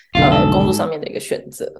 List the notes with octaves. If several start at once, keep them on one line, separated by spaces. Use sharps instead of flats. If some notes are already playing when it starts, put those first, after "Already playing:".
F1 B1 D3 F4
G#2 A4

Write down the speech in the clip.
呃工作上面的一个选择。